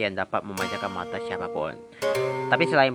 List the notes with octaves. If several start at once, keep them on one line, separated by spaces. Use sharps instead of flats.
A#3 A#4
G#3 C#4
C3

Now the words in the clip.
yang dapat memanjakan mata siapa pun. Tapi selain